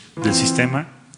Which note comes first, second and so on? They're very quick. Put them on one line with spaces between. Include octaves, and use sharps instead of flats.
E3 F4 C4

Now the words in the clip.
del sistema